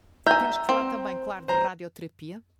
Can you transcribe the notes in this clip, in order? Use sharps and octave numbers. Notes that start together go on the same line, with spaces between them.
E5 G#5 A#5 G6
C4
C5 A#5